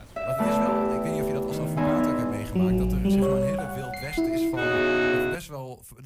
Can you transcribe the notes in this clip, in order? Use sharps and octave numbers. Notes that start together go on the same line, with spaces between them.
E5
E2 E3 A3 B4 A5 E6
G4
D#3
E2 D#4 E4 G#5 C6 E6
F#3
A1
G3
C#5
F#5
C7
E4
E2 C#3 D#4 F#4